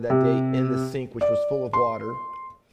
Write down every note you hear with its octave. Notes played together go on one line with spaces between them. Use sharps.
C3
D5
C6